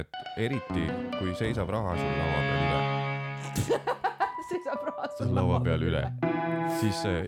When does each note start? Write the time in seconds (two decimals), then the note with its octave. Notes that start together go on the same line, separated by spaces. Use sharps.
0.14 F#5
0.26 F#5
0.53 C5
0.70 F#2
0.88 B3
1.13 D5
1.44 C#2
1.91 C#3 G#3
4.21 B5
4.76 D5
5.23 B2
6.23 E3